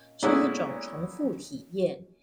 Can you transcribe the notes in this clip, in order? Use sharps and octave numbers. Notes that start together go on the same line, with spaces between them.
A#2 D3 G#3 B3 C#4 E4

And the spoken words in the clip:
是一种重复体验，